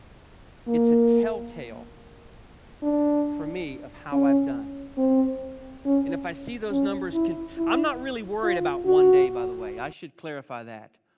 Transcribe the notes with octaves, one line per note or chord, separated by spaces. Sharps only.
A#3
D4
C#4
C4
C#4
C#4
E4
E4
F4
F#4